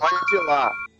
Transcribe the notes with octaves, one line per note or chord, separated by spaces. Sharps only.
C#6
F6
D7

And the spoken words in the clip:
Pode ir lá,